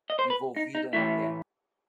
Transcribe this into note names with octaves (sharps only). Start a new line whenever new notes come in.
D#5
C5
B4
D#4
D#4
A2 E3 A3 E4